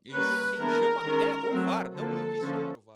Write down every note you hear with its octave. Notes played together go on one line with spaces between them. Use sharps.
G3 A#3 C#4 B4
E3 G#3 B3 D4 A#4
D#3 G#3 C#4
F#3 A3 C4
D3 F3 A#3 A4
D3 F3 A#3 C#4